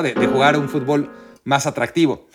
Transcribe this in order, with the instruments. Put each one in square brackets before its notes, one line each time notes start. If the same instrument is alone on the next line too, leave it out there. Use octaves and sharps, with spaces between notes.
[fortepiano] F#3 G#3 A#3 C4 A4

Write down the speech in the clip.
de, jugar un fútbol más atractivo.